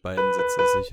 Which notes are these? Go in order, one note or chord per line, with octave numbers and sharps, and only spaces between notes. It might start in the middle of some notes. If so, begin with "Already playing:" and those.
B4
B4
B4